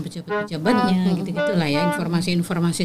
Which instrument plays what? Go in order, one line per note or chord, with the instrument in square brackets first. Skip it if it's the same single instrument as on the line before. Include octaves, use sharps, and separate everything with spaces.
[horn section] G#3
B3
D4
D4